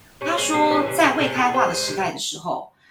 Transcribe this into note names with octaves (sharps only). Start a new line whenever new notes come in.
C3 C#4
G#3 C4
C3 C4
E3 C#4
C3
G#3
C3 A4
E3 G#4
C3 C5
G#3
C3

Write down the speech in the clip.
他说，在未开化的时代的时候，